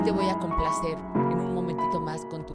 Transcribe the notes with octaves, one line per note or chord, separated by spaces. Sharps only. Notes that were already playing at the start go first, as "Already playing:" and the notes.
Already playing: F#2 E3 G#3 D#4 A#5
B5
C#6
B5
C#6
C#3 F#3 A#3 B5
B5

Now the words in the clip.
te voy a complacer en un momentito más con tu